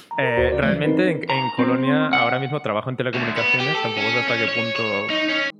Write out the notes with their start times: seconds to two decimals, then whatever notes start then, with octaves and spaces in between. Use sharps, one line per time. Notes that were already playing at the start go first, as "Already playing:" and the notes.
0.11 A#5
0.22 A#4 A#5
0.37 D2 F#4 C5
0.52 D5
0.66 E3
0.84 C4 D#4 A#4 B4
1.30 A#5
1.59 C4
2.13 F#5
3.14 D2
3.37 B3
3.60 G4
3.75 A4
3.98 C#4
4.28 C#4
4.48 C#5
4.76 C#5
5.10 D#4
5.29 C#4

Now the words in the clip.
Eh, realmente en, en, Colonia ahora mismo trabajo en telecomunicaciones, tampoco sé hasta qué punto